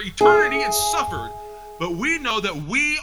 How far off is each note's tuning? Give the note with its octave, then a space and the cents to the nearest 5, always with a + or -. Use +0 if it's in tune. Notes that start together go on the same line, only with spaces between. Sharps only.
G#4 +10 E5 -5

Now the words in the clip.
eternity and suffered. But we know that we